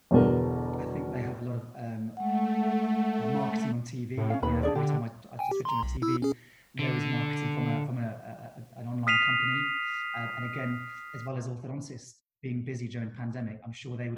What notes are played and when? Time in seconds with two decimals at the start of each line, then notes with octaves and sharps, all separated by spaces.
0.11 G1 E2 B2 A#4
2.17 G#3 A3 F#5
4.17 A2
4.30 C#4 F5
4.42 D#2 B4 B5
4.63 D4 G#4 D5
4.75 D3 G4
5.39 G5 G#5
5.51 G4
5.65 A#5 C6
5.83 B1
6.02 E4 E6
6.22 C#4 G#4
6.79 D3
9.07 D#6 F6 B6 C7 D#7 F7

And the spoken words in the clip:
Mm. I think they have a lot of um, uh, marketing on TV. I mean, every time I, I switch on a TV, there is marketing from a from a, a, an online company, uh, and again, as well as orthodontists being busy during pandemic, I'm sure they would